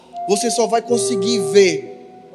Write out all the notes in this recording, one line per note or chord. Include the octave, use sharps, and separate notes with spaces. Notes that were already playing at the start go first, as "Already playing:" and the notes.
F5
G4